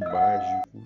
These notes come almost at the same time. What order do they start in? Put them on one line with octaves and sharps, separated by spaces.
D#5 E6 F5 F#5